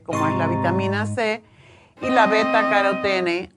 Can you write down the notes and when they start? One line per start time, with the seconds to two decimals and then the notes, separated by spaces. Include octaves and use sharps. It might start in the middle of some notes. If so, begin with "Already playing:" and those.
0.13 G#2 C3 D#5 A#5 C6 C#6 A6
2.02 C4 D#5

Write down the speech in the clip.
como es la vitamina C y la beta carotene,